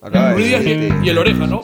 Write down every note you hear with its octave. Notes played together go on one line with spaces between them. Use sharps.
F#3 A3
G2
D#3
G1 F#2
G#2
B1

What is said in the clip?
Acaba de Ruiz Díaz decir, y, este, y el Oreja, ¿no?